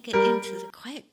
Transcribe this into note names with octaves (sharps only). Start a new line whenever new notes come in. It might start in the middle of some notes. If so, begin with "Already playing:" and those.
G3 A#4